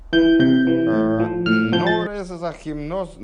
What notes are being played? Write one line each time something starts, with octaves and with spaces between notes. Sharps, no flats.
E3 G6
C3 G6
E3
A2
F3
A2 F6
F3 G6
A6